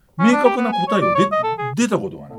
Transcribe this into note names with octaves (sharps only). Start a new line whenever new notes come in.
C#4
D4
G4
B3
G#5
C#5
D5
C#5
D#5
A4
G#4